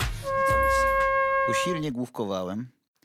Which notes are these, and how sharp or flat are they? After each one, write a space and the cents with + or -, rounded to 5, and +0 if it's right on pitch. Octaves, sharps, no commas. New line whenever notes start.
C#5 -45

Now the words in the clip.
Don't you? Usilnie główkowałem,